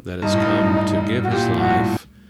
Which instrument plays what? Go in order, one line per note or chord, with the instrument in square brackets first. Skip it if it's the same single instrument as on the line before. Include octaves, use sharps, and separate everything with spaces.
[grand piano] G2 [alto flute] D#4
[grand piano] A2
G2
[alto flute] F#4
[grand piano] A#2 [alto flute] G4
[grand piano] A2
[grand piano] G2 [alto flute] F#4
[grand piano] A2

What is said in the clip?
that has come to give his life